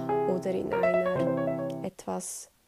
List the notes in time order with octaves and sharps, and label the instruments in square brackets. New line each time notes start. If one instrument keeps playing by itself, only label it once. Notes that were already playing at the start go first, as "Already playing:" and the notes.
Already playing: [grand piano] C3 E3
G#4
A#4
E5
E5
C#5
C3 C5
E3
C5
C#5
E5
C#5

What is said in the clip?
oder in einer etwas